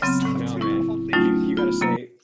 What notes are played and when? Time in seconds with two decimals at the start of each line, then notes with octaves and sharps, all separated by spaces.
0.02 C#3 F#3 B3 C4
0.22 A2 F#5
0.61 E4 C#6
1.13 F#3 G3 A3 C#4 D#4 F4
1.57 B3 F4
1.81 C3 F#3 A#3